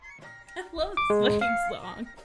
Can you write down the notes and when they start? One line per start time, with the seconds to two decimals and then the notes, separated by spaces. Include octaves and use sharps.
0.97 D6
1.10 G#3
1.41 F5